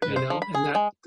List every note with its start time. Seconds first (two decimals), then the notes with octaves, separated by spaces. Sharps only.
0.02 B4
0.16 C5
0.30 F3
0.42 B5
0.55 G#4
0.75 G#3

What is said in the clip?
yeah. you know, and that,